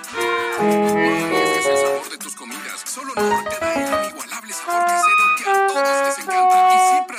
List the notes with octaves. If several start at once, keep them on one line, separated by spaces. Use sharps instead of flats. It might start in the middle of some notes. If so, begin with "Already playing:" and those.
F4 A#4
E3 G#3 G#4
E3
D#2 F#4
C#3
G#3
A#5
D#5
E4
C#4
D#5
F4
D#6
G4
C#4
F#4